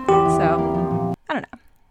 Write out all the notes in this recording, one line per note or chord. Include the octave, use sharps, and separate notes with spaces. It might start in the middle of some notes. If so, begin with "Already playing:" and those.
Already playing: C4
E2 G4
E3
E3
A#3
F3
A#2